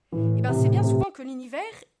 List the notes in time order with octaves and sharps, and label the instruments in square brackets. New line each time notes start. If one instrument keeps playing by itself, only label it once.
[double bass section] A2 [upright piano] E3
[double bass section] A2 [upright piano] C3
[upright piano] C3